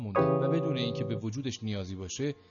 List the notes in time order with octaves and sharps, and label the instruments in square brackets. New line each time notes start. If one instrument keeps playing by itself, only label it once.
[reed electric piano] C#3 E3 G4 B4 C#5 D#6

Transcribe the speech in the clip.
مونده و بدون اینکه به وجودش نیازی باشه